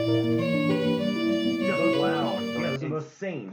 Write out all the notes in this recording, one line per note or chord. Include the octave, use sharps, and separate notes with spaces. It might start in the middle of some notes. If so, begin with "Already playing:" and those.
Already playing: A#2 E4 D5
A#4
A#3
E3 C#5
D4
G4 B4
A#3
G3 D5
E4
G3 D5
B3
G3 C#5
E4
G4 B4
A#3
A#3 D5
A#4
A#3